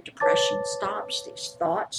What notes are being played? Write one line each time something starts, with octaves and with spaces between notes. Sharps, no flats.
B4 C#5 A5 D6 A6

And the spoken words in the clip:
depression stops, these thoughts